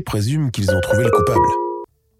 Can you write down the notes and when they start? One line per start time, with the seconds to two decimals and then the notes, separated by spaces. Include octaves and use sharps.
0.68 C5
0.90 C5
1.05 A#4
1.13 G#4
1.36 F4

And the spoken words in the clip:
présument qu'ils ont trouvé le coupable.